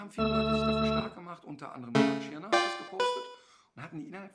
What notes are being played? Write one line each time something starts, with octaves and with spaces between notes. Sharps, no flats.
D2 A3 E6
C#3 A3
F4 D5 G5
B4